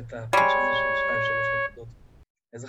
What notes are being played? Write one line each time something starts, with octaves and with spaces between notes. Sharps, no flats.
G3 G#3 C#5